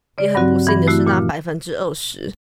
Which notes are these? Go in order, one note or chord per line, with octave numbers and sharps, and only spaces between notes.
C#3 D5
G2 F#3 C4 F#4
G2 E3
A3 E4 F#4
A#2 F3 F6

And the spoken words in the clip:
也很不幸的是那百分之二十，